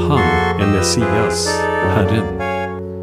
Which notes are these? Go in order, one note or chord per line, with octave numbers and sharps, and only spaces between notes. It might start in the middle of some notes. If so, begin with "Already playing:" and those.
A#3 F#4 A4 C6 C#6
G4 D#5 E6
C4 E4 F4 G4 G#4 B4
D#4 A4 D5
A#3 D5
C#5 F5 G#5